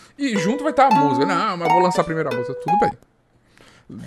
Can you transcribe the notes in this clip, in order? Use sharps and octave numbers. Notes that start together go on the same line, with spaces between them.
B4
C#4 A5
F#5 A#5
D5
B4
G#5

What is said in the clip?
e junto vai estar a música. Não, mas vou lançar primeiro a música. Tudo bem.